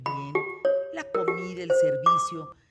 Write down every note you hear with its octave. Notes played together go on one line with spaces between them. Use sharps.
B5
G4
C#5
A#4
G4
C5
D6